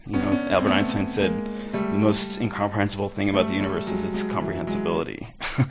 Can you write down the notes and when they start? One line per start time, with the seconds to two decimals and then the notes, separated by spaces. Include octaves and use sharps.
0.13 B3 C#4
0.24 D4
0.31 B3 C#4
0.58 C4
0.67 A3 B3
1.20 G#3 A#3
1.73 G3 A3
3.33 G3 A3
3.60 G3 A3
3.87 F#3 G#3
4.13 F#3 G#3
4.40 E3 F#3
4.67 F#3 G#3